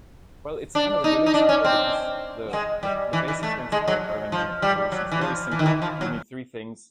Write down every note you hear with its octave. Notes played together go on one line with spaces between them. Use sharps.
D4
D#4
D#4
D4
C#4
C4
G#3
G3
E3
E3
A3
G#3
F#3
F3
G3
F#3
E3
F3
E3
D#3
E3
F3
F#3